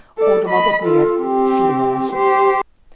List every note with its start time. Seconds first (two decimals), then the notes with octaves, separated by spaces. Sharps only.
0.18 A4 D5
0.46 D#5 B5
0.83 F4 A4
1.20 C4 G4
2.12 G4 C5